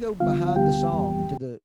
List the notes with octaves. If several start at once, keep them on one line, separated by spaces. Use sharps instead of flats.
D2 D3 G3 B3 F4 F5
D2 D3 G3 B3 G4 G5
F2 E3 G3 B3